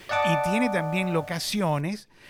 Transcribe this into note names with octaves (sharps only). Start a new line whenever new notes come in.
D5 D#5 F#5 A5 D6